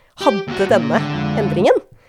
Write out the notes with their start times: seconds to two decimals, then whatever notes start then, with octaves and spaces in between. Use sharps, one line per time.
0.21 G4
0.48 D#2 F#4 A4
0.70 A#2 A#3
0.96 G#1 D3
1.13 F2